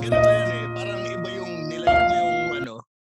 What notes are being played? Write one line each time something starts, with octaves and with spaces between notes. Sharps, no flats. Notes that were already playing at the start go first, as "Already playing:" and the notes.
Already playing: A#2
D#5
F5